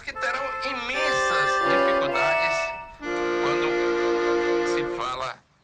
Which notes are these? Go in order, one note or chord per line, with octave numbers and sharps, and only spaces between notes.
A4 C5
G4 C5 D5 A6
C#4 F4 B4
D5 E5 F#5 A#5 E7
F3 A#3 D4